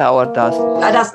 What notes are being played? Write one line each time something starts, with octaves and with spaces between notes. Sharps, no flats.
A#3
E3
A#3
E3